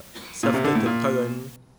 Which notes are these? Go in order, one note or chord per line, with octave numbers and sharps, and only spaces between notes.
A#2
C3
D3
A2
A#2